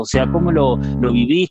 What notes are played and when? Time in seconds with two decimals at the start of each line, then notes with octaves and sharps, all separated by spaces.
0.13 C#2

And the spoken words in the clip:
O sea, ¿cómo lo, lo vivís?